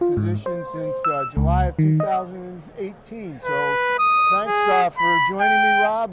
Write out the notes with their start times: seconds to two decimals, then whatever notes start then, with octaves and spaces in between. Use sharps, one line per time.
0.01 F4
0.17 G#2
0.46 C5
1.05 E6
1.37 C#2
1.79 D#3
2.00 D#5
3.44 B4
3.99 D#6
4.47 G#4
4.98 B5
5.41 G5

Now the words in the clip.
position since uh, July of 2018. So, thanks uh, for joining me, Rob.